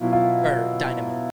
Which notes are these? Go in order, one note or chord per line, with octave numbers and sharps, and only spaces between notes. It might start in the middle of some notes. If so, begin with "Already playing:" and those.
Already playing: B2 F#3 E4 F4
F4